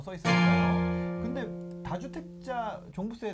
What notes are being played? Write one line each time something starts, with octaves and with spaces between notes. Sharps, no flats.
F3 A#4 D5 F5 G#5 C6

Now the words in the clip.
써 있으니까요. 음. 근데 다주택자 종부세